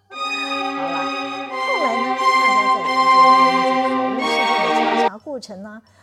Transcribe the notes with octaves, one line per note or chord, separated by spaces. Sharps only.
C#4 G4 D#6
D#6
C4 G4 C6
C6
C4 G4 C6
A#3 D#4 G4 C#6